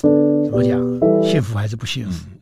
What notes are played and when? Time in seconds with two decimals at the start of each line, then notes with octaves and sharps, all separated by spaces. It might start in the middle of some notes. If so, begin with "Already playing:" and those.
0.04 D3 B3 D4 A4
0.53 B2 B3 G4 D5
1.02 E3 G3 E4 A4 E5